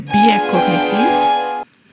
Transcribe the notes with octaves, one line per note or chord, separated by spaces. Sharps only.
B3 D4 F4 G#4 G#5
G5
G#5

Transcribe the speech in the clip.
biais cognitifs.